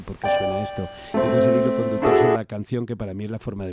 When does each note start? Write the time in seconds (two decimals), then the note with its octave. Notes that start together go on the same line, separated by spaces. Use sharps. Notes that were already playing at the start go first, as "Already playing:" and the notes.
0.24 D5 G5
1.14 A3 C4
2.02 D4 E4 F#4 G#4 A4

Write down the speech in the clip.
¿Por qué suena esto? Y entonces el hilo conductor son la canción, que para mí es la forma de